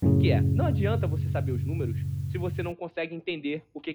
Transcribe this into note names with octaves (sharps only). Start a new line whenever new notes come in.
F#2 A2 C#3